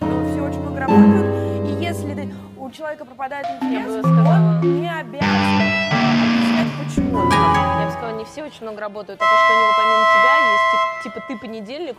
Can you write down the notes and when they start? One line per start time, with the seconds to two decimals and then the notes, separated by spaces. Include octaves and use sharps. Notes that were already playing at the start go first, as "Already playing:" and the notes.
0.01 F2 C#3 D#4
0.88 G2 G3 G#3 C4 E4 A5
3.44 F5
3.61 C4
4.04 E3
4.25 F5
4.62 F4
5.21 G2
5.60 E5
5.91 D3 A#3
6.97 F2 F#3 C#4
7.14 B2 D3 F3 B5
7.31 E3 G#4 G5 G#5 A#5 D6
7.54 C#5 G5 D#6
7.74 E3
9.21 E5 C6